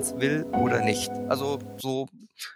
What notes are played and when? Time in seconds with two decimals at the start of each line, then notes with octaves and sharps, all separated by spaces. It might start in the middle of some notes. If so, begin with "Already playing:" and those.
Already playing: F#2 C#3 G#3 B3
0.53 G#2 F#3 B3 F#5